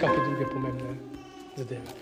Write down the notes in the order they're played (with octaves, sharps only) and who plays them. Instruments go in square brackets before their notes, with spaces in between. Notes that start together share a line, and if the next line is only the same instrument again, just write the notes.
[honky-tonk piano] C5 C6 G#6